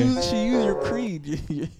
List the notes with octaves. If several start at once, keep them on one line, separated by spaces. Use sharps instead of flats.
F3
D2
C#3